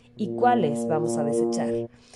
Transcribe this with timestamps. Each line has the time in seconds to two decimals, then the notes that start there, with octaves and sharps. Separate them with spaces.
0.19 A#2
0.96 A#2
1.34 A#2